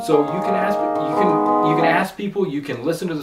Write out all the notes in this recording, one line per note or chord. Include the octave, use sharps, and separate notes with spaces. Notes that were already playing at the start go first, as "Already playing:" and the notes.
Already playing: A#3
D#4 G#4 C#5
D#3
A#3 D#4
D#3
A#3 D#4
D#3
G#3 B3
D#3
G#3 B3
F#3
A#3 C#4 G#4